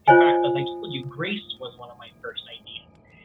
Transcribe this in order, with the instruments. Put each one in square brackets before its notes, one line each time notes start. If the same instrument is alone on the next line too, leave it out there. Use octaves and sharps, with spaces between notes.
[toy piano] F4 C5 C#5 D#5 G#5